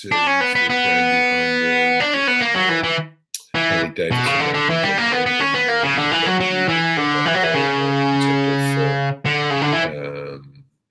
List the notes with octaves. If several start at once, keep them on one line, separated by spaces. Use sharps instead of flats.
D4
C#4
B3
B3
B3
D4
C#4
B3
A#3
F#3
E3
E3
E3
B2
C#3
D3
D3
E3
G3
A#3
B3
B3
C#4
B3
A#3
C#3
D3
E3
F#3
F#3
E3
D3
E3
F#3
E3
C#3
D3
C#3
D3
E3